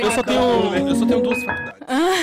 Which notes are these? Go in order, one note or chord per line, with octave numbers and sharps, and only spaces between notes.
E7
F5
G3
C#4
A#3
B3
D#7
G#6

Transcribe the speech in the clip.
Eu só, tenho, eu só tenho duas faculdades,